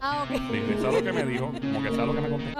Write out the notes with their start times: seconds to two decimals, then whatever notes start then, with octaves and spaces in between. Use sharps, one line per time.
0.11 C3
0.29 C4
0.49 A#3
0.68 G#3
0.87 A#3
1.62 C#3 C#4
1.89 A#3
2.13 A#3
2.39 D#3